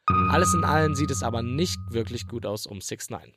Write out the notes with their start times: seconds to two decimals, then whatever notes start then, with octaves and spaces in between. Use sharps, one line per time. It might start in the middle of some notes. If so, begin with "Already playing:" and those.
0.08 F#2 D#6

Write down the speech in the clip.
Alles in allem sieht es aber nicht wirklich gut aus um 6 9